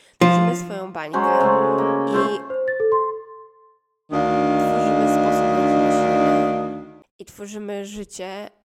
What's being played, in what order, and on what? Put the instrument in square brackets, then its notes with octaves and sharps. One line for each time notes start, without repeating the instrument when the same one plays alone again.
[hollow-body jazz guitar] F3
[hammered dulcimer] F#3 G#3 C#4 C5
C#3 G#3 A3
A#3
A3 F4 C5
[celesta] C5
A6
A4
C6
[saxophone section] D2 D#3 D4 D#5 F5